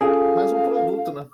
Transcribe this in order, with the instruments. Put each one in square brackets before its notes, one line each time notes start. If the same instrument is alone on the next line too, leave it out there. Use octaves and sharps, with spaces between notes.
[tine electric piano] C#4 F4 A4 [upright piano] G#4 [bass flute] F5